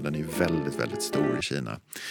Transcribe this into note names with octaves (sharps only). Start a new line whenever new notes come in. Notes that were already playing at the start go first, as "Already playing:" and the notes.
Already playing: F3 A3
C5
B4
F3 A3 D4 A#4
A4
G#4
G#4
F3 A3 D4 G4
G4